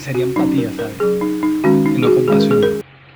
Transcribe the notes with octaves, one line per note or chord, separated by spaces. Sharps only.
F#4
F#3 C#4 D#4
A#4
A#4
F#3 C#4 G#4
D#4
D#4
D#3 G#3 C#4 F#4
D#4
G#4
F#4
D#3 G#3 C#4 G#4
A#4
G#4
A#4